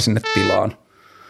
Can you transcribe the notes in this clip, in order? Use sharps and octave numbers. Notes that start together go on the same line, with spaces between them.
A4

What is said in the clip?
sinne tilaan.